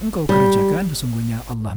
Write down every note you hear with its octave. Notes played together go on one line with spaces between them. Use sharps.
G3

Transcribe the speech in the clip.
engkau kerjakan sesungguhnya Allah